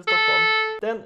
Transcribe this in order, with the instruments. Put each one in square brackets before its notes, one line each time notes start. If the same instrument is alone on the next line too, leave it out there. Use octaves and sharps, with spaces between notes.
[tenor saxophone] A4